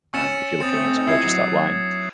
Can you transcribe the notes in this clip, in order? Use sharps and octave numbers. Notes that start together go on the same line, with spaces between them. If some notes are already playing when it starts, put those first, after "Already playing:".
C#4 C#6 E6 A6 C#7 E7
C4 D#6 A6 C#7
A3
C4
D#4
E4 E6 G#6 C7
F#3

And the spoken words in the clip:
Um, if you're looking into purchase that line,